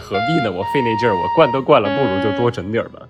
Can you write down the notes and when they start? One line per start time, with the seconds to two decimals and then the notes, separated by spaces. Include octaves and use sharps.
0.14 F5
0.62 A#5
1.85 C#4